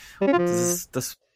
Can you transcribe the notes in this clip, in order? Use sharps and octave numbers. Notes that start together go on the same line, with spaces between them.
G3
C#4
F4
F3